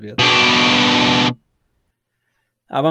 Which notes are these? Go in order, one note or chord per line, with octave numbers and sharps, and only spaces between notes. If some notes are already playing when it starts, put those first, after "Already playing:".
B2 D4